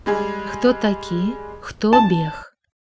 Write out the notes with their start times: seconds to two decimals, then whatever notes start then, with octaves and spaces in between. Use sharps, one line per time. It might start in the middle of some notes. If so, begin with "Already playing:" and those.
0.06 G3 G#3 G#4
1.93 A5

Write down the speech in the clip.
хто такі? Хто бег